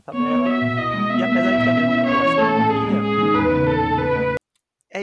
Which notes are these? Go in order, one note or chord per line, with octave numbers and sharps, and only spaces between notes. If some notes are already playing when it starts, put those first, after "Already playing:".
B3 C#5
B3
F#4 E5
B2
E4 D#5
G#3
B3 E5
B3
E4
B2
C#4
E4
C#4 C#5
E3
A3 A4
A2
C#4 G#4
G#3
C#4 G#4
D#3
E2 B4
C#3
C#3 A4
C#3
C#4 B4
A3